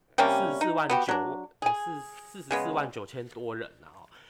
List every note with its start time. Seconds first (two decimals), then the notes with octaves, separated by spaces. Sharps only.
0.18 C3 G3 A#3 C#4
0.61 D#4
0.89 B3 F#4 G4
1.08 F#3 D4
1.62 G#4 G#5
2.51 C#3 G#3 B3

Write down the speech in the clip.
四十四万九，呃，四四十四万九千多人了哦，